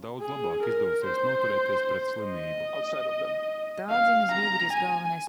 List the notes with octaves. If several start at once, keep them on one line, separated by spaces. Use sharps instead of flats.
G#4
A#4
C5
D#5
F5
A#5
G#5